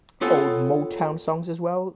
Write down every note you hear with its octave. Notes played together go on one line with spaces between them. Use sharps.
B3 F4 A4 C#5 G5 G#5